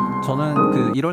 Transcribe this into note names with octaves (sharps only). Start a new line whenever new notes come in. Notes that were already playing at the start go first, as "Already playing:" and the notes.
Already playing: C2 B2 G#3 C6
G2 D#3 G#3 C4 D#6